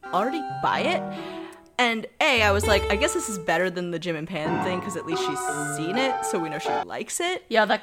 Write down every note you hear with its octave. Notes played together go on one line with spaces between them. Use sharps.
C4 G4 G5 F6
C#3
A#2 D#3 G3 F#4 A#4
E4 F#4 G#4
F2
C#2 A4
E6
F#1 G#2 F3 F5 F#5 A5
C#6
F#4 F#5 B5 D#6
D3 F5 F#6
A4 G5
G4 A4 D5 F5 F#5 G#5